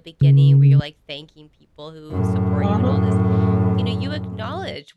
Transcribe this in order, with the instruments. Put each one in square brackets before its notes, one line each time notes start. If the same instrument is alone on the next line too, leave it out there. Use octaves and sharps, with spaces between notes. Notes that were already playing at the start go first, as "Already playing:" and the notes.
[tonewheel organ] C#3
[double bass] F#2 A2